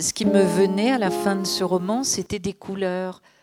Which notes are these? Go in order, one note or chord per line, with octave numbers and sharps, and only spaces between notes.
G#3 D4
F4 G#4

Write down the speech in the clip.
me venait à la fin de ce roman, c'était des couleurs.